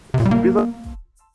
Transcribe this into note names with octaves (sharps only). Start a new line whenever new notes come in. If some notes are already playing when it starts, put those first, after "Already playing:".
C3
A#2
G3
A#3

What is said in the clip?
E principalmente